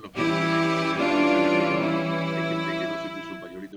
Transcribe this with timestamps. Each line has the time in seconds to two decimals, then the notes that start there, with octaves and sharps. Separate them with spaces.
0.16 E3 G3 C#4 E4 G4
0.99 D4 F4
1.81 E4